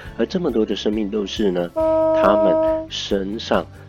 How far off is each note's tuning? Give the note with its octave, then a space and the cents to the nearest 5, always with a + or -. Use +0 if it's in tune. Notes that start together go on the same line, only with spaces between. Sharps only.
D#4 +40